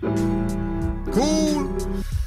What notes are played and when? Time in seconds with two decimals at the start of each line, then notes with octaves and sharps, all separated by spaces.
0.02 A2 E3 G3
1.07 F#2 E3 G3
1.34 F#3
1.59 G3
1.76 G3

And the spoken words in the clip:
ça. Cool!